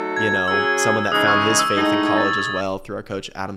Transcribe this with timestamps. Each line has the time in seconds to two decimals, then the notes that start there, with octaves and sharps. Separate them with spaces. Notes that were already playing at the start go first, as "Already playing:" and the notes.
Already playing: F#3 A3 D#4 A4
0.17 G#6
0.32 G#6
0.48 F#3 C#4 G#4 E6
1.11 C#3 E3 G#3 D#4 D#6
1.28 C#6
1.43 D#6
1.59 E6
1.75 A2 G#3 D#4
2.07 G#6
2.18 A6
2.28 G#6
2.38 E6